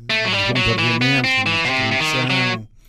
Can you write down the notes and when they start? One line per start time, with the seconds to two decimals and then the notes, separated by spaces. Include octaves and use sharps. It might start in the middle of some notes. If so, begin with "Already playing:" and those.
0.10 A3
0.25 F#3
0.33 G3
0.56 F#3
0.78 E3
1.02 B3
1.24 C4
1.46 E3
1.65 B2
1.69 C3
1.91 C3
2.00 D#3
2.30 F#3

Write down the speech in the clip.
nos bombardeamentos e na destruição,